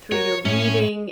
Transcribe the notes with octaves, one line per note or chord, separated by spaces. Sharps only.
F#4 A#4 C#5
A2 C#4 C#5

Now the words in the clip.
through your reading